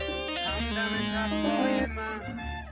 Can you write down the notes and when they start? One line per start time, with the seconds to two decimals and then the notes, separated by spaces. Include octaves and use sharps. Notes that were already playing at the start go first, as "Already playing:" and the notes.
Already playing: G4 C5 D5
0.12 C5
0.28 D#4
0.36 F4
0.48 D#4
0.60 A#3
0.71 G#3
1.31 D#4
1.44 D4
1.58 C4